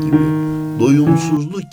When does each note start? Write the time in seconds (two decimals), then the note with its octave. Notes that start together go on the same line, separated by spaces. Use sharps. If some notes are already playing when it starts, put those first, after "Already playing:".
Already playing: D#3
0.13 D#3
1.07 E3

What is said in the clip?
gibi, doyumsuzluk